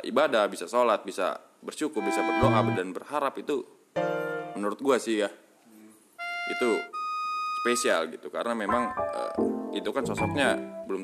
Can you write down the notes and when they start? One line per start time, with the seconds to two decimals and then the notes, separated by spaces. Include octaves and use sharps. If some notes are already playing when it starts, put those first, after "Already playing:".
1.98 E4 G5
2.43 A#2
3.96 D#3 F3 A#4 C5 D5 F5
6.19 F5
6.94 D#6
8.68 F#5 C6 D#6 E6 G6 A6
8.97 D5 E5 G#5 D6
9.38 A3 A#3 C4 D#4 F4 G4
10.01 A1 A#4
10.18 G1 E3 G#5 A#5 B5 D7
10.42 G3 E4